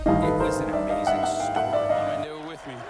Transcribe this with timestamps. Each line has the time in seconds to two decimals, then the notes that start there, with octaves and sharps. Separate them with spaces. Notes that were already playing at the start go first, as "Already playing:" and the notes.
0.06 A1 G2 D#3 D#5 F5
0.23 A4 B4
0.40 A#4 C5
0.73 D5 E5
0.90 D#5 F5
1.07 E5 F#5
1.23 E5 F#5
1.40 F5 G5
1.56 E5 F#5
1.73 D5 E5
1.89 D#5 F5